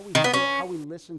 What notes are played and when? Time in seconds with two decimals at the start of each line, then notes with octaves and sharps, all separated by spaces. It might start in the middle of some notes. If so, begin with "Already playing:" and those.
0.15 D#3
0.24 B3
0.34 C#4